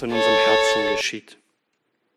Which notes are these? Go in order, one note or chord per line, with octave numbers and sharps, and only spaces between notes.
A4 C#5